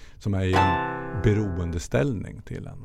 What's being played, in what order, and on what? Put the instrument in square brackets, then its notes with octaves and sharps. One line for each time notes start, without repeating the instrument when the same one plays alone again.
[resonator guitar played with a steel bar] C3 E3 F#5 G#5 A5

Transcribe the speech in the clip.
som är i en beroendeställning till en.